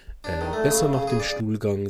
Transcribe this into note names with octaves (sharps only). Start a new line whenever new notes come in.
D4
D#3
A3
C#3
C#3
G#4
D5